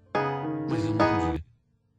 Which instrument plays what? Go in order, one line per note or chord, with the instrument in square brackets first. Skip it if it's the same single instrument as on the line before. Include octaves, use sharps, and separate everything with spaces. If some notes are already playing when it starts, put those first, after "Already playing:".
[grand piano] C#3 [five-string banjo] B3 D#4 G#4
[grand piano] D#3
E3
[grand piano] E3 [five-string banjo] B3 D#4 G#4